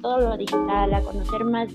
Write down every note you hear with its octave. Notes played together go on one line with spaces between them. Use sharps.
D#4 G#4 C#5
D#6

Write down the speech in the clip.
todo lo digital, a conocer más